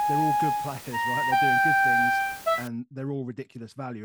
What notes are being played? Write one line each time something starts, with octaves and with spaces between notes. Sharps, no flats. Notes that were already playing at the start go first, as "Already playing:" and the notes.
Already playing: G#5
A#5
G5
E5